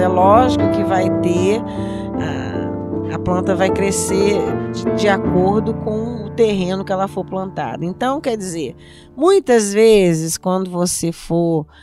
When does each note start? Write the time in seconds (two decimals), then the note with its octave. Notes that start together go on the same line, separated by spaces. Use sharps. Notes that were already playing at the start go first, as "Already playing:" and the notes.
Already playing: G2 F3 A3 D4
0.20 G2 F3 A3 D4
0.34 D4
0.46 D4
0.59 A2 E3 G3 E4
0.97 A2 E3 G3 E4
1.37 A2 G3 D4
1.76 A2 G3
2.14 G2 F3 A3 C4
2.53 G2 F3 A3 D4
2.92 G2 E3 A3
3.30 G2 E3 A3 D4
3.44 E4
3.57 G4
3.69 F2 E3 A3 A4
4.08 F2 E3 A3 A#4
4.21 A4
4.33 G4
4.47 A#2 A3 F4
4.86 A#2 A3 E4
5.24 F2 D3 A3 D4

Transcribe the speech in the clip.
É lógico que vai ter, a, a planta vai crescer de, de acordo com o terreno que ela for plantada. Então, quer dizer, muitas vezes, quando você for